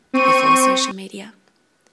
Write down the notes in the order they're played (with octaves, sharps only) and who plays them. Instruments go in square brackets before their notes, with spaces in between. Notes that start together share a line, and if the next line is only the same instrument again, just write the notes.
[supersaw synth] C4 [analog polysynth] C#6 D#7